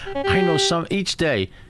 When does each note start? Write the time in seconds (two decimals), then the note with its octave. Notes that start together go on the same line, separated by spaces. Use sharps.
0.06 G4
0.15 C#4
0.24 G4